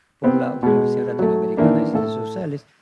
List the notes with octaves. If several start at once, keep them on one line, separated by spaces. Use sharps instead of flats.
B3 C4
B2 G#3
F#3 A3
D#3 E3 A#3 D4
A2 A4